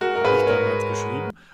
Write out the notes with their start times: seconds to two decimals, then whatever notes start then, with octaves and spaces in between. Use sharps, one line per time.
0.01 G#3 F#4 A#4
0.15 A#4
0.24 G#2 G#4 B4
0.47 G#3 A#4 C#5